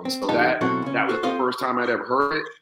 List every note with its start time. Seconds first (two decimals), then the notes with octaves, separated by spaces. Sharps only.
0.05 C4
0.29 F2 D3 D#4 G4 A5
0.61 B2 F#3 C4 E4 F#4 A4
0.82 C#3 C#4
1.09 F#4 A4 C5
1.23 C4 F4 A4 C5 D#5 F5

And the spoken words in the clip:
And so that that was the first time I'd ever heard it.